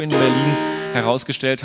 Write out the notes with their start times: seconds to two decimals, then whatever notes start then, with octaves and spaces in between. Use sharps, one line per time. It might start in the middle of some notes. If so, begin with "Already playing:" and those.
0.12 D#4 F4 G4 G#4 A#4 D#5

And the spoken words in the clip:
in Berlin herausgestellt